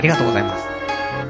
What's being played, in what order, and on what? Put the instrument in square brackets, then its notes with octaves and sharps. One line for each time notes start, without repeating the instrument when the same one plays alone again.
[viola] F4 [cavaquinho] E5 G#5
[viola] C#5
[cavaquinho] G#4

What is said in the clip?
ありがとうございます。